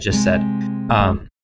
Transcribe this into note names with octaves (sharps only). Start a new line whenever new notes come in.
C3 G#3